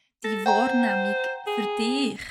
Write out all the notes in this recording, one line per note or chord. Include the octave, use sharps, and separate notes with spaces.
A4 A#6
C5 F#5 G5 A#5
G#4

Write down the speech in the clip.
die Wahrnehmung für dich.